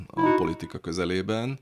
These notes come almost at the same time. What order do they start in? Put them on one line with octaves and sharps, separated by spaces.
E4 D#4 F#4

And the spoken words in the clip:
a politika közelében.